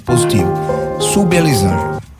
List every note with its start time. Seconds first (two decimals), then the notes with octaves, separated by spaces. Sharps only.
0.08 D#3 F4
0.29 D#2
0.39 G4
0.49 D#3
0.69 D#2 C5
0.90 D#3
1.00 G#4
1.10 D#2
1.31 D#3 G4
1.51 D#3 G4
1.71 D#2 A#4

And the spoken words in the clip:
positivo. Sub Elisângela,